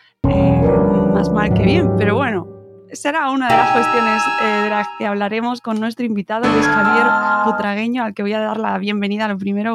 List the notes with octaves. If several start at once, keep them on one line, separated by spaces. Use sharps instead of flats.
E1 C#4
D2 F3 A#4 B4 D5
G#2 F3 F#3
G4
D#4 G4 G#5 A#5 E6
G1 A3 D4 D#6 E6
A5 F6 G#6
G#3 B3 E6